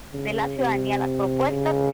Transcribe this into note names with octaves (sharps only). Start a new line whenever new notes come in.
C#3
C3
C#3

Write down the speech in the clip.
de la ciudadanía, las propuestas